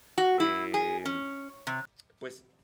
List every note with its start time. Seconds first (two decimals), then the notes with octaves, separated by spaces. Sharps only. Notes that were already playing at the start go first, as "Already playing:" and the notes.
0.18 F#4
0.40 E4
0.74 G#4
1.05 C#4
1.67 C3